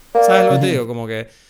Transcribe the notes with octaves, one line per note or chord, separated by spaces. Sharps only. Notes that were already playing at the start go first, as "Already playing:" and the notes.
A#3 D5